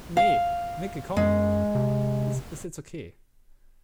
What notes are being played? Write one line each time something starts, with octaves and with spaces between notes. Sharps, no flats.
F5
F#2 G#3
C3